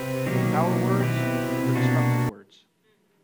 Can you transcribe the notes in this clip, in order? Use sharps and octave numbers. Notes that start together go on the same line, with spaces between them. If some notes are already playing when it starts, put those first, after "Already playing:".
Already playing: C3 C4 B4
B2 D#3 F#3 A#3 D#4 G4
B2
B2 C4 E4 G4 B4
C3
B2 A#3 D4 F#4